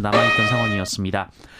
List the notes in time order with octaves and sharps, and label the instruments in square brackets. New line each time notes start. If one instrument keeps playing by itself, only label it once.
[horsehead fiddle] D#5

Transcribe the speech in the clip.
남아있던 상황이었습니다.